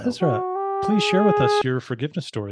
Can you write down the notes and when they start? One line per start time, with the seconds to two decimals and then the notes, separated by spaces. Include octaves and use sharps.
0.21 F#4
0.56 G4
0.91 G#4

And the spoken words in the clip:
Ezra, please share with us your forgiveness story.